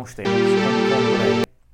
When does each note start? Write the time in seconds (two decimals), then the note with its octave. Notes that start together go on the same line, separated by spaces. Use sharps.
0.25 A#2 G3 G4
0.57 A4
0.90 A4